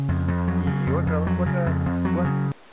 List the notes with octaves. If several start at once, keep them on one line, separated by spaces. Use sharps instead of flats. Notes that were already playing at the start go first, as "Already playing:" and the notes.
Already playing: C#3
F2
F2
F#3
C#3
F2
F2
F#3
C#3
F2
F2
F#3
C#3